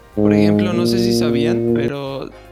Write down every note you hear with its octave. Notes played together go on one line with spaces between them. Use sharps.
G#2
A#2